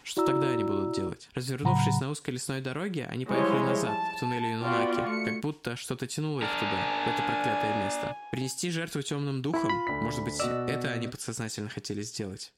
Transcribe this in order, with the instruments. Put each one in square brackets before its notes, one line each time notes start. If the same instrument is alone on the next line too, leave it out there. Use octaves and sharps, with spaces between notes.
[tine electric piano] E4 F#4 D5 A#5 E6
A2 C#3 F#3 F#5 A#5 B5
[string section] F3 G3 G#3 E4 C5 C#5
A5
B3 F4 F#4 D5 G5
A3 C#7
[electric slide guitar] D4 A#4 [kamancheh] G#5
[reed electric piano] E4 B5
[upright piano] F4 [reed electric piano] B5
[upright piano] D2 D4 B6
[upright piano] B2 F#4 D#5 [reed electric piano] D5 E6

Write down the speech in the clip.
Что тогда они будут делать? Развернувшись на узкой лесной дороге, они поехали назад, к туннелю Инунаки. Как будто что-то тянуло их туда, в это проклятое место. Принести жертву темным духом? Может быть, это они подсознательно хотели сделать.